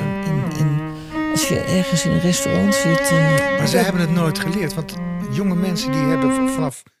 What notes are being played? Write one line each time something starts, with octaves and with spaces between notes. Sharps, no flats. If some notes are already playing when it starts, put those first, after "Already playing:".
Already playing: G3
D#3
D#4
C#4
C#4
C#4
G3
F3
G#3
G#3
C4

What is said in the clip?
En, en, en als je ergens in een restaurant zit. eh, Maar dat- zij hebben het nooit geleerd. Want jonge mensen die hebben vanaf